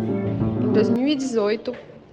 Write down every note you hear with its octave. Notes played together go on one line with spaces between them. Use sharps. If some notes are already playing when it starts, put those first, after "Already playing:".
Already playing: A2 F3
G3
A1
A2
B2
G3